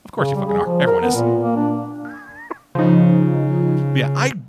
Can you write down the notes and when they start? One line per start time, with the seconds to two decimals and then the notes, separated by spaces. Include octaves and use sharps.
0.18 C#3
0.35 G3
0.47 G#4
0.65 F3
0.87 A#4
1.03 B3
1.15 A#2
1.43 A#3
1.56 D4
2.75 C#3 F3 D#4